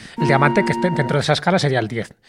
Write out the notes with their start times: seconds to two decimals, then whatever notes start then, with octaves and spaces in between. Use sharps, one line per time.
0.18 A#3 F4 A#5